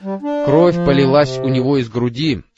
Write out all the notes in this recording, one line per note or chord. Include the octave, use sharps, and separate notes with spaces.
G3
D4
F3
C3